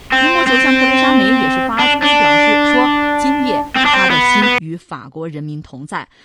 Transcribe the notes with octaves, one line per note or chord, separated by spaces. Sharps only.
C4
C4
D4
D4
C4
D4
C4
B3
B3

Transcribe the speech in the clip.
英国首相特蕾莎梅也是发推表示说：“今夜他的心与法国人民同在。”